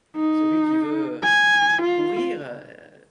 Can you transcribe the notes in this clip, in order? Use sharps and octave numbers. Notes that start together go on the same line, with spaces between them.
D#4
G#5
F4